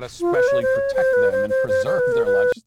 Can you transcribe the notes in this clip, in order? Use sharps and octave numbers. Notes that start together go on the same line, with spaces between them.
F4
B4
C#5
C5
C#5
C5
B4
C5
C5
C5
C5
B4
A#4
B4